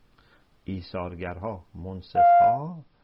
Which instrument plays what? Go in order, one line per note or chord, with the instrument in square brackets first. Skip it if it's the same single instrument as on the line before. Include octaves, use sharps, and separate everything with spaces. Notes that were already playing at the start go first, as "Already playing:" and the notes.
[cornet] F5